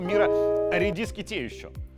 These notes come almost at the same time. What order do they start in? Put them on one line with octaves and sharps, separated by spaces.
G#4 D#5 E4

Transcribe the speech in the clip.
мира редиски те еще.